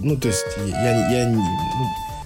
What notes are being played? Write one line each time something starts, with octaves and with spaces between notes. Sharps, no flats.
A#4 C#5
E5 F#5
A5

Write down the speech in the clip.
Ну, то есть я, я ну,